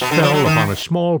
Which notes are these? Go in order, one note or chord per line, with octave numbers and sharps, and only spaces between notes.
B2
D3
F3
F#3
D#3